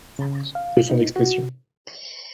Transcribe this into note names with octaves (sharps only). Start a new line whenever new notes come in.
C#3
F5
D#4
F#4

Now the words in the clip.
De son expression.